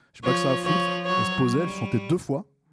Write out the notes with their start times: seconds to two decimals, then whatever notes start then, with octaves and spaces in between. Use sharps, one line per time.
0.24 F3 C#5
0.65 F3 C#5
1.06 F#3 C#5
1.47 G3